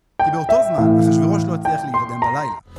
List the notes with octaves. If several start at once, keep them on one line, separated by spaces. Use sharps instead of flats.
G5
E5
A2 E3 F5
G5
C6
A#5